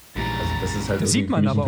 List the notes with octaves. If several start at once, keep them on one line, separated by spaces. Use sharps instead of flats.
A#1 E2 G#2 C#3 E3 G3 A#5 A6